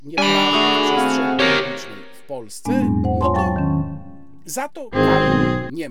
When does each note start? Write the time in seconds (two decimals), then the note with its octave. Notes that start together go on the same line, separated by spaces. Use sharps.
0.18 G3 D4 G#5 B5 D7
0.53 A3 F#4 G#4
0.97 C4 F5
1.39 G4 A#4 C#5
2.65 A#2 G#3 B3 C4 D4 G#5
2.82 E2 G#2 F#3
3.04 C5 F#5
3.21 F4 C#5 F#5 G#5 A5 C6
3.34 F#3 F5 G5 A5 C#6 A6
3.56 D#3 C#4
4.94 G#1 G#2 D#3 E3 C4 G#4
5.23 B1